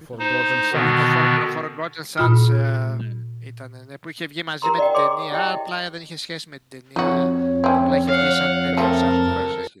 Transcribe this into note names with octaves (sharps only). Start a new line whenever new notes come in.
D#4 C5
B2 D3 D#3 B3
A#2 F4 F6
D#4 G4 A#4 A#5 C6
D5 D#5 F#5 G5
G#4 C#5 C6 D6
E4 G4 D#5 G5 A5
F2 D#4 F#4 C#5
C4 C#4
F5 F#5
F3 G3 A3 A4 A#4